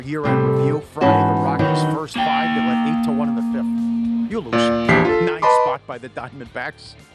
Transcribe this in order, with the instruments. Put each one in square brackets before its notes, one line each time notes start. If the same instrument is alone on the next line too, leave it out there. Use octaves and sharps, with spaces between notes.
[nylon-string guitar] A2 C3 G3
G#2 E3 C#4 F#4 A5
D#3 E3 F#3 B3 D4 D#4
[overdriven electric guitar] A#3 G5
[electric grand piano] A#2 D5
A#1 E2 G4 B6 C7
F4 A4
B4 D#5 A5 B5 C6 D6